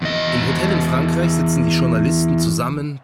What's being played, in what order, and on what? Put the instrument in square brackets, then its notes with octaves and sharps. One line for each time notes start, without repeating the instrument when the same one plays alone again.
[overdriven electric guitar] E2 D#5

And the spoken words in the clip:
Im Hotel in Frankreich sitzen die Journalisten zusammen,